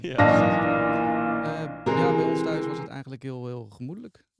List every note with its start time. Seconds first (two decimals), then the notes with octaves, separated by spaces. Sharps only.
0.18 B1 A#2 E3 D4 D#5 F5 A#6
1.86 C3 E3 G#3 A#4